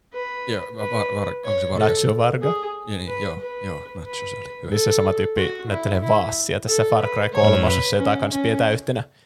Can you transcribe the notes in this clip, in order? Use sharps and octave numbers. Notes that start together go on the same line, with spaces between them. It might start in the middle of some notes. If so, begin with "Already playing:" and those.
B4
B4
C#5
A4
G#4
B4
B4
B4
A4
F#4
E4
E4
A4
B4
C#5
B4
C#4
C#4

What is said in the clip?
Joo, var, var, onko se Vargas? Nacho Varga. Ja niin, joo, joo, Nacho se oli hyvä. Niin se sama tyyppi näyttelee Vaasia tässä Far Cry 3, mm. jota kans pidetään yhtenä